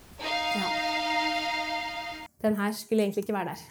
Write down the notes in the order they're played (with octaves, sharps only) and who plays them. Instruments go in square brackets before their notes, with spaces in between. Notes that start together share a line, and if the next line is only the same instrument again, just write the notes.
[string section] D#4 F5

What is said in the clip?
ja. Den her skulle egentlig ikke være der.